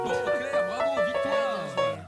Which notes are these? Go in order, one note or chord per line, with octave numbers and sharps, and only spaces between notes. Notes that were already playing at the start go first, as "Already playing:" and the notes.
Already playing: F#4 A#4
B4
D5
D5
E5
D5
C#5
C#5
C#5